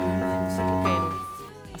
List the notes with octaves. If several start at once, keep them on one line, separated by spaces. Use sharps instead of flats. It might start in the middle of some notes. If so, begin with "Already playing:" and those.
Already playing: F#2 G3
F#2
F#2
D6